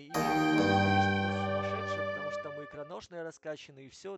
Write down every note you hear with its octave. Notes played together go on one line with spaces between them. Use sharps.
D#2 D#5 G5
G2
D5